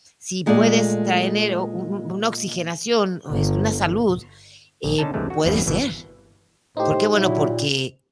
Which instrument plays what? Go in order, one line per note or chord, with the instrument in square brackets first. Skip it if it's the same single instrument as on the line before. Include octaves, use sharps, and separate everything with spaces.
[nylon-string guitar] A#2 G#3 A3 A4 C#5 D5
[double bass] G1
[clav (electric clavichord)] A#1
D3 C#4 D#4 A5
C#2 G2 C3 E3 G#3 A3
F#4
G1 E2 G2 G3 A#3 B4
G1 B2 E3
[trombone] A2 [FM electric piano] D#4 G4 [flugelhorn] C5
[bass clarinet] A#2 [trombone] F#3 [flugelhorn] E4